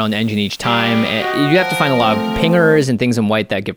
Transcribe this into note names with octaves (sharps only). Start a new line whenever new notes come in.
G3 G4 G#4
F#4 D#5 F#5
F3 A#4
A3 C4